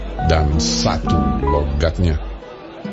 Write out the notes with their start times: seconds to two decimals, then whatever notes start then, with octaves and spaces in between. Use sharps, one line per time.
0.18 B2 F#5
0.52 E3 A#3
1.03 D2 G3 G#3 A#3 F#5 D6
1.43 G#4 B5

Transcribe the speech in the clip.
dan satu logatnya.